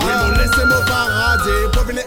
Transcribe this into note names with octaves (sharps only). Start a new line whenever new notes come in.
F6
F#6
F6
D#6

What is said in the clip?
Oui, mon laissez mon paradis pour venir